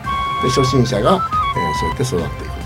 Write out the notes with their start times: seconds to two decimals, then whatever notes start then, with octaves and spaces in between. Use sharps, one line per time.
0.06 C#6
1.05 D#6
1.18 E6
1.31 D#6
1.43 C#6
1.55 B5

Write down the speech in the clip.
で初心者が、えーそうやって育っていくって